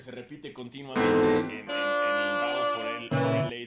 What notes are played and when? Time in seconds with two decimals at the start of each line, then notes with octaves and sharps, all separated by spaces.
0.95 G#1 E2 G#2 B3 C4 A4
1.67 F3 A#3 D4
3.12 A#2 C#3 E3